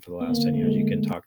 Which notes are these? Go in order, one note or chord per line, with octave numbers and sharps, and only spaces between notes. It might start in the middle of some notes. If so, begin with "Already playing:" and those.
B3
D3 A#3
D3 A3
G#3
D3